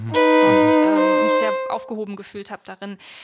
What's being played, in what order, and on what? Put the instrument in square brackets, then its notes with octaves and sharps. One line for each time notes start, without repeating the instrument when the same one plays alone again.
[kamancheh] D#4 [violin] B4
[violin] C5